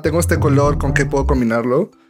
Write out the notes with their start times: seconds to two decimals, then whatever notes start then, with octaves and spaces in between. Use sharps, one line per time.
0.06 F2
0.37 G#2 C3
0.65 D1 E2
0.88 D3
1.21 C2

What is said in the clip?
tengo este color, ¿con qué puedo combinarlo?